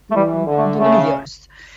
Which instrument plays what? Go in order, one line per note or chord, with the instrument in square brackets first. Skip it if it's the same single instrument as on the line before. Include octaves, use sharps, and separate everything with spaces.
[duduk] A3
[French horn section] E3 [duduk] G3
[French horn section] D3
[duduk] A3
[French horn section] C#3 [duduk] A3